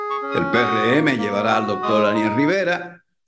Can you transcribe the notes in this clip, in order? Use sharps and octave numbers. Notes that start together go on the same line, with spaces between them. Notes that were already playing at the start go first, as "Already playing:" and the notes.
Already playing: G#4
C#6
C#4
D#6
F#4 D#6
A#3
A#3
F#4
G#3 D#6
D#4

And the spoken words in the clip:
El PRM llevará al doctor Daniel Rivera,